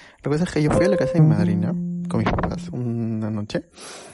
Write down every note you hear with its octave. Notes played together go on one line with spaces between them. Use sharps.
C5
D#3
F3